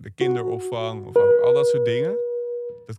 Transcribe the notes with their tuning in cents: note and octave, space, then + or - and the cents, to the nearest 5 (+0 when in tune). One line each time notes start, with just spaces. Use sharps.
F#4 -5
B4 -45